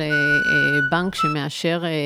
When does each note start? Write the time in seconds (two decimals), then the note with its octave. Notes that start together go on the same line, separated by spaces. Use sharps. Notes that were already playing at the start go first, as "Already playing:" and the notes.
0.10 F#6
1.18 E6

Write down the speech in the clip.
אה, אה, בנק שמאשר